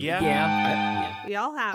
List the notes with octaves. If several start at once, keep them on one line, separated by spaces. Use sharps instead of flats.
G#2 F#5 G5 A5 D#6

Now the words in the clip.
Yeah. yeah I- yeah We all have.